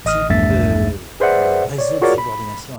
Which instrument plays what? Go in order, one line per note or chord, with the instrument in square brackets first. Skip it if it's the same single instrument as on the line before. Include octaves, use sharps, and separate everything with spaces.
[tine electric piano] A1 D#5 D#6 F6
A#1 E2 G2 A3 E5 A6
G#4 B4 C5 D5 E5 F#5
C#5 D5
F4 F#4 G#4 A#4 C#5 D5
B5